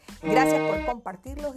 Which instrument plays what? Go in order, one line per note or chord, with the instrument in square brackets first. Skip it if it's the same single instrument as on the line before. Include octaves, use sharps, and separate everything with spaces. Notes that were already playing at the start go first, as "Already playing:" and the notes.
[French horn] D#3 [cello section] D#4